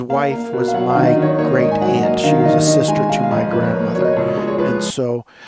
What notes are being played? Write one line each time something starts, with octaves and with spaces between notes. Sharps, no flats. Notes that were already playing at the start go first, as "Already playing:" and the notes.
A#3 F5
A#3
B2
F5
F#3 F#5
F5
D#3
D#5
D#3
C#5
A#3 C#5
G#2 D#5
G#5
F#3 F#5
A#3 D#5
D#3 F5
F5
D#2 D#5
D#3 D#5
G#3 G#5
G#3 F5
F5
F2 D#5
F2 B4
C#5
A#3
B2 C#5
D#5
C#2 C#5
G#3
C#5
F3 B4